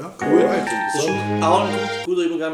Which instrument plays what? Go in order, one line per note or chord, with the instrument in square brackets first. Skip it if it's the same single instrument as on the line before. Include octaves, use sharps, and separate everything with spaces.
[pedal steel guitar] G#3 B3 F#4
G5 A5 A#5
[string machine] G#2 G#3 [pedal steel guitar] G#5
[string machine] A#4 F5 G5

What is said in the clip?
Ja, Cool. alright, Das ist schon auch ein gut, guter Übergang.